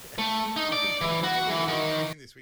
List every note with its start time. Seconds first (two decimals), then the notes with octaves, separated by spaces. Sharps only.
0.18 A3
0.57 D#4
0.72 D5
1.01 E3
1.24 F#4
1.49 E3
1.68 D#3